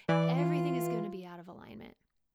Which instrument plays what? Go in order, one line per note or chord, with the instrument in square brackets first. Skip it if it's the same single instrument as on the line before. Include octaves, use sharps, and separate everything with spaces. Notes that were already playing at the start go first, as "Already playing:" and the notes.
[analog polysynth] E3 [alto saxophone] D5
[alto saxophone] F4